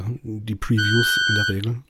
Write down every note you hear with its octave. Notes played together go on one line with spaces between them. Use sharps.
F#6 G6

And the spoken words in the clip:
die Previews in der Regel.